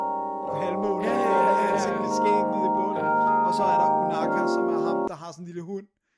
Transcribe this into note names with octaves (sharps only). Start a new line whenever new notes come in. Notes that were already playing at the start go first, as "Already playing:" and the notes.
Already playing: G#2 G3 C#4 A#4
G#2 G3 C#4
G#2 G3 C#4 C#5
C5
A#4
C5
G#2 D#3 A#3 C#5
C5
A#4
G#4
G#2 D#3 A#3 G4
A#4
G4
G#2 D#3 A#3 A#4
G#4
G#2 D#3 A#3 G4
C3 G3 A#3 C#4 F4
C3 G3 A#3 C#4